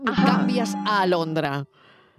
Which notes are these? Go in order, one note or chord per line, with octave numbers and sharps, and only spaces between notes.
F3 G3 D4 G#5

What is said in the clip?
cambias a alondra.